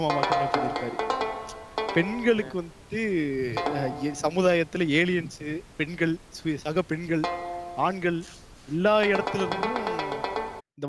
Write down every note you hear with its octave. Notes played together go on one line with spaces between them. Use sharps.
F3
G3
F3
D3
F3
A3
C4
A3
A3
G3
F3
D3
F3
G3
A3
G3
A3
G3
A3
G3
A3
G3
A3
G3
A3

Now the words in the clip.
மாமா கிட்னாப் பண்ணிருப்பாரு. பெண்களுக்கு வந்துட்டு சமுதாயத்துல ஏலியன்ஸ் பெண்கள் சு- சக பெண்கள் ஆண்கள் எல்லா இடத்துல இருந்தும் இந்த